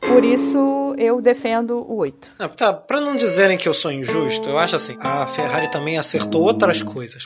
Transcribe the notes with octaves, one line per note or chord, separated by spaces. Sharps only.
C#4 F4 G#4 A4 C5
C#5
A3
G4
C4
B3
A5
G#2
A2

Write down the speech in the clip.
Por isso, eu defendo o 8. Não, tá, pra não dizerem que eu sou injusto, eu acho assim, a Ferrari também acertou outras coisas.